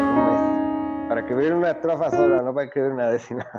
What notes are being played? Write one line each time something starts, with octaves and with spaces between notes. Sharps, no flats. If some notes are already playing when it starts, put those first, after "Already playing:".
Already playing: C#4 G#4
D#4
F4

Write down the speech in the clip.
un mes. Para escribir una estrofa sola, no para escribir una décima.